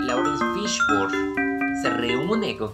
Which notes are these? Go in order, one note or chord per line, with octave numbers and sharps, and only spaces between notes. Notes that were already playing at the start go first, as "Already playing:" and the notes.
Already playing: D4
D#6
F4
E6
A#3 D#6
A#3
F6
D4 E6
G4
C#4
C#4
E4 E6
G4
A#3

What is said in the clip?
Lawrence Fishburne se reúne con